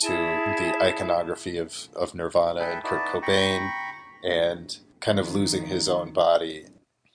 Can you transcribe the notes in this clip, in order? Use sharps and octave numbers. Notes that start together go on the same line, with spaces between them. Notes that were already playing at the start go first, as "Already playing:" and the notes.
E4 G#4 E5 A5
G#4 A4 B4 E5 G5
D#4 E4 F#4 B4 D5 A5
G5 A#5 B5 C#6
F2 D#3